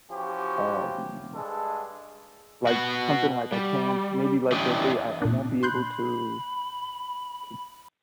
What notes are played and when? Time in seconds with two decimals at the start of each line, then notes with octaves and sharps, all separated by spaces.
0.11 E3 F3 C#4 F#4 G4
1.34 G2 G#3 D4 G#4 A4
2.67 B3 F#4
3.52 G3
4.52 E3 C#4 D4 G4 D5 D#5
5.22 A#2 D4
5.63 B5 C6 F#6 G6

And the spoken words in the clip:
um, like something like I can't. Maybe like they'll say I, I won't be able to, to,